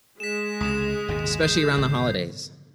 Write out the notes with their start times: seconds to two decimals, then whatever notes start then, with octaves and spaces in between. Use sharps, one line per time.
0.20 G#3 B6 E7
0.61 C#2 C3 D#6 E7
1.08 G#1 D#2 B2
1.43 G6 C7
1.73 G#1 C#3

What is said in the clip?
Especially around the holidays